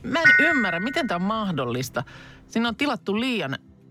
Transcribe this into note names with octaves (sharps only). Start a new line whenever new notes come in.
F#6 A#6 C7